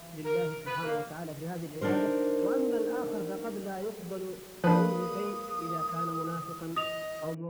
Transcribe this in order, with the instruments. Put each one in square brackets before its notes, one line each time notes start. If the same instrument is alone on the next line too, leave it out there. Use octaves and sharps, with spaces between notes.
[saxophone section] A#4
B4
A#3
[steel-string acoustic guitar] D4 D#4 A#4 C5
[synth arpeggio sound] F3 D4 [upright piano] A#3 B4 F#6 [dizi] D#6
[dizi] D#5 [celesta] D#6 F7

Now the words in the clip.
لله سبحانه وتعالى في هذه العبادة. وأما الآخر فقد لا يقبل منه شيء إذا كان منافقا أو